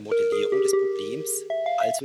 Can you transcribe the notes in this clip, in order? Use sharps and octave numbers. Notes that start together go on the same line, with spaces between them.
A#4
G#4
G4
G4
E5
F5
E5